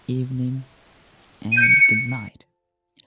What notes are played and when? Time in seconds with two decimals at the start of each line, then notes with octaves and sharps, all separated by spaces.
1.52 D#7
1.57 G6
1.62 C#7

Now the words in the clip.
evening, and good night